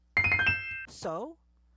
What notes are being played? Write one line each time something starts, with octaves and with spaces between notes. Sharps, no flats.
C7
D#7
C7
G6
E7